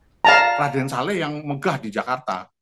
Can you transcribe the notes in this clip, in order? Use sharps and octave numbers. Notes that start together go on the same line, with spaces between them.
F5 A5 A#5